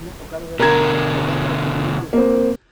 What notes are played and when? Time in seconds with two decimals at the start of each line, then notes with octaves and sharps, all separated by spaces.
0.60 B2 D3 A#4 A#5 G#6
2.13 A#3 C4